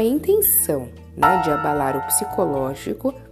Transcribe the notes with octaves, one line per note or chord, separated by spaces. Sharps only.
F5 F#5 A5 A#5 E6 F6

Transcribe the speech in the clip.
intenção né, de abalar o psicológico